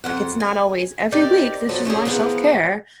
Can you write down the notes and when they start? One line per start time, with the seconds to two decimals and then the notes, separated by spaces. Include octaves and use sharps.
0.04 F2 F3 F#5
0.40 G#5
1.12 C4 D#4 G4 A#4 D5
1.69 D3 F3 F#3 B3
1.85 A3 C#4 G4 G#4
2.05 G#2 E3 F3 B3 G#4 A#4